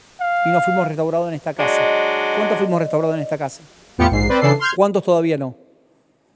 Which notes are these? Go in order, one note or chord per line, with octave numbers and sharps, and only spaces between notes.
F5
F#3 G#3 D4 D5 D#5
E2 A2 B3 F4 G4 C#7
A#1 G#2 C7
C4 B4 C5 D5
C#3 E3 D4 A4 C7
C6 F6 G6 G#6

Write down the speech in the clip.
y no fuimos restaurados en esta casa? ¿Cuántos fuimos restaurados en esta casa? ¿Cuántos todavía no?